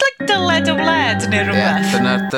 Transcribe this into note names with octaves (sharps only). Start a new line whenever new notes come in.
C#4 A#6
G2
C#4 G#6
C#4
G4 A#6
G2
G2 G6
G2
G4 G#6
G3 G#6
G4
A#6
G3
G4 G6
G#6